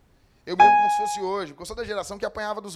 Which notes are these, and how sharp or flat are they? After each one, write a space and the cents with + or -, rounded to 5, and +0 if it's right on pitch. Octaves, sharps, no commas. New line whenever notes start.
G#5 -5